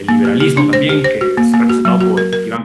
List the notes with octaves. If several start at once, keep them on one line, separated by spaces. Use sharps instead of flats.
A#3
G4
G4
D4
C5
G4
C5
F#4
A#3
A#3
F#4
F#3
F#4
A#4
A#4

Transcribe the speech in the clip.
el liberalismo también, que es representado por Iván